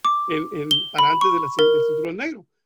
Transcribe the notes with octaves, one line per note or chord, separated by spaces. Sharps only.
D6
G7
B5
C#6
A#4